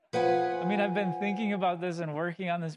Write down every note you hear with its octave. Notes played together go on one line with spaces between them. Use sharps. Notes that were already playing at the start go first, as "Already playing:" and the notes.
F3 B4 F#5 G#5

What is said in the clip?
I mean, I've been thinking about this and working on this